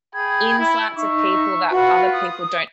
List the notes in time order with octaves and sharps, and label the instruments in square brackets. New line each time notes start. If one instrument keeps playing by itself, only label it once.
[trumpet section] G#4 G5 B5 [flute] G#6
[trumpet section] E4
[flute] D#4 [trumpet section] E5 C#6
[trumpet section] F4 B4 [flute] F#4
[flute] D#6